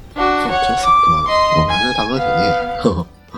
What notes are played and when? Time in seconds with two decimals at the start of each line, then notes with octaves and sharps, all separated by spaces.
0.16 D4 F#4
0.51 C#5 F#5
0.83 D6
1.28 D#5 C6
1.69 G#5
2.15 B3 F5